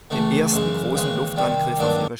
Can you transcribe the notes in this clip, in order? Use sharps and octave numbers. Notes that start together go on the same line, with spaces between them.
C#2 C#3 E3 A3
F#2 C#3 E3 G#3
D#2 C#3 E3 G#3
C3 D#3 G3
G2 D#3 F#3 A#3 D4